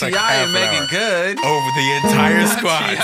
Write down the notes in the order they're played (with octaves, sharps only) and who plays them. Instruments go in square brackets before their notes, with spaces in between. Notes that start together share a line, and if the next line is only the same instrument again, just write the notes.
[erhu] F#6
A#5
[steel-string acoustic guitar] G#3 A#3